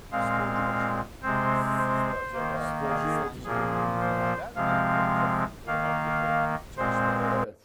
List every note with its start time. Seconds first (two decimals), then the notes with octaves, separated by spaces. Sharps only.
0.12 A#2 G#3 C4 F5
1.22 C3 G#3 C4 C5
1.78 C5
2.33 D#3 A#3
2.89 G#4
3.44 A#2 F3 A#3 G#4
4.00 C5
4.55 C3 F3 G#3 C4 F5
5.66 D#3 A#3 F5
6.77 A#2 G#3 C4 C5